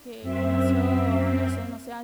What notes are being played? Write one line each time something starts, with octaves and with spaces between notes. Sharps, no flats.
F#2 C4 E5